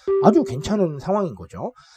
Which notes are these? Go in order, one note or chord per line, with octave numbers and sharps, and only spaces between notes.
G4